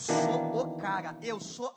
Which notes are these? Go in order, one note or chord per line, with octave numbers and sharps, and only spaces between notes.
B2 D#3 E3 A#3 D4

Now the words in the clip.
sou o cara, eu sou